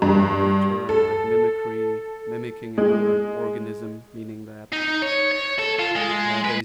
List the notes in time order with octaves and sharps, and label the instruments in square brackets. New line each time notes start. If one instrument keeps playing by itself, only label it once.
[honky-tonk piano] G2
A4
G#3
[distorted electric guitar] D#4
C#5
C#5
A4
F4
G#3
B4